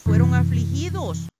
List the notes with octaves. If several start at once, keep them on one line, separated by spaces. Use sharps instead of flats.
F#2 C3 E3